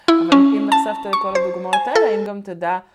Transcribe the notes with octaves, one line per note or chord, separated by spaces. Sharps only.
E4
C#4
A5
C#6
C5
G#5
A4